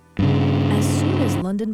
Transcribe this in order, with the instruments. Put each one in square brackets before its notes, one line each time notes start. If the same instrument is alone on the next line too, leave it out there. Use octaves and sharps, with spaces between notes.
[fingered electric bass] G2 C#3